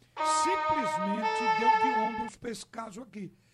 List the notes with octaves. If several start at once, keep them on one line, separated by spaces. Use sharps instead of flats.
D#4
A4